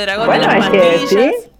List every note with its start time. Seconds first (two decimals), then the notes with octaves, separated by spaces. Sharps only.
0.18 D#3 G3 A#3 D4
0.63 B4 C#5